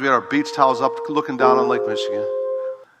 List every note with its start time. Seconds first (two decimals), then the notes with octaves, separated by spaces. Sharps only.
0.15 A#4
1.39 A#3 F#4 G#4
1.72 C5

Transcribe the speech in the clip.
We had our beach towels up, looking down on Lake Michigan.